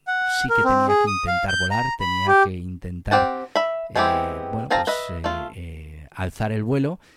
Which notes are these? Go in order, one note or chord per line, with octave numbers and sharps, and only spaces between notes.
F#5
A#4
C4
G#4
D#6
F5
G6
A#5
B5
G4
C4 G4 F#5 A5
E5 B5
G#3 B3 C4 E4 G4
F3 C4 F5 A5 A#5
B4 D#5 E5
A3 F4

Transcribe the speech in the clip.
sí que tenía que intentar volar, tenía que intentar, eh, bueno, pues eh, eh, alzar el vuelo